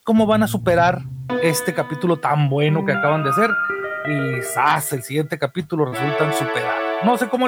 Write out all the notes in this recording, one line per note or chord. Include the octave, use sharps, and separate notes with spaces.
A1 A#2
A#2
D#1 A#1 E2
C3
B3
G3
F5
D#4
D#6
F6
G4
D#5
E5
A#4
G4
E5
E4 A4 C#5 E5 F#5 D6